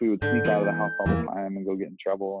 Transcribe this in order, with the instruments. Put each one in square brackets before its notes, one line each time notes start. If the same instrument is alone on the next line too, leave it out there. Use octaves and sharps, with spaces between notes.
[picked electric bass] G#2 [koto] D3 [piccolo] G6
[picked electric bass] E3 B3 [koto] G#3
[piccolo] G6
[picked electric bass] E2 [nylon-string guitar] E3 A#3